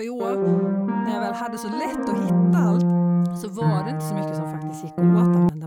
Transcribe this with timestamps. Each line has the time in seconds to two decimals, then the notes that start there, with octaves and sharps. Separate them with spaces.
0.20 G3
0.42 F3
0.53 G3
0.88 A#3
1.73 D#4
1.87 C4
1.98 A#3
2.12 G3
2.25 F3
3.61 D#3
4.98 F3